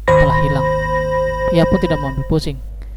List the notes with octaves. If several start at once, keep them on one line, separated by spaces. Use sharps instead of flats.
G#1 D#2 C5 B5 A#6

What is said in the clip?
telah hilang. Ia pun tidak mau ambil pusing.